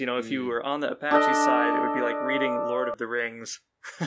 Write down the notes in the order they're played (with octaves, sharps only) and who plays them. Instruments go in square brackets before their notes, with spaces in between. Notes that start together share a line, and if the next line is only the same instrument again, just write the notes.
[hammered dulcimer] D4 A4 D#5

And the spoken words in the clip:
You know, if you hmm. were on the Apache side, it would be like reading Lord of the Rings.